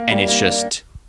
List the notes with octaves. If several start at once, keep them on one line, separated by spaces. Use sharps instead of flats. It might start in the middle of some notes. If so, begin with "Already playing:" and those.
Already playing: A#3
G3
A#3
D4